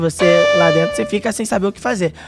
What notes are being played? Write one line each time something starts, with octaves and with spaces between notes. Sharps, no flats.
D5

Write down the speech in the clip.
Você lá dentro, você fica sem saber o que fazer.